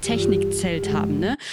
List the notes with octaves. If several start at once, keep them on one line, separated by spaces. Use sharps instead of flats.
G2 E3 G4
F4
G3 G4
G4
G2 F3 G#3 G#4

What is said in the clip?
Technikzelt haben, ne?